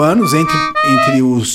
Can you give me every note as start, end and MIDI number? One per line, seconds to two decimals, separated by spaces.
0.22 0.69 86
0.47 0.66 63
0.76 1.08 75
0.96 1.15 76